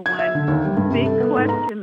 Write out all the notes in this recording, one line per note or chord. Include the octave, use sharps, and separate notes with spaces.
G#6
E5
D3
D#2
G3
G2
C3
A4
B3
G#2
A#5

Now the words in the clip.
one big question